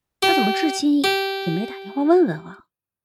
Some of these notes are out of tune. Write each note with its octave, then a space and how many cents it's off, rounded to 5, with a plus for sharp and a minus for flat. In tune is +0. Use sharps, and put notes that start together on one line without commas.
G4 -25
G4 -10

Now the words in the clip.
他怎么至今也没打电话问问啊？